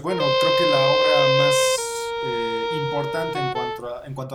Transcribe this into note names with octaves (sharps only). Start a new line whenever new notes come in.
A#4
C5
A#4
F#4
A4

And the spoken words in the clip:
bueno, creo que la obra más eh, importante en cuanto, a, en cuanto